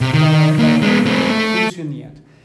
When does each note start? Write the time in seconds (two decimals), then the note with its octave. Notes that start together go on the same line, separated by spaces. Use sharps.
0.01 C3
0.14 D#3
0.59 A#3 D#4
0.82 G#3 B3
1.06 A3 C4
1.30 A3